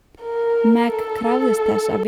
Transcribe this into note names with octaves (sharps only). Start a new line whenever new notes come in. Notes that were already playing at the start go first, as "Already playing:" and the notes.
A#4
A4